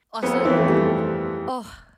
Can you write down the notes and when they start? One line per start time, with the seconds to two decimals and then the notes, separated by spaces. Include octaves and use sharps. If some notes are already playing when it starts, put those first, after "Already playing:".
0.23 F2 B3
0.34 C4
0.45 E3 C4
0.56 A3
0.68 G3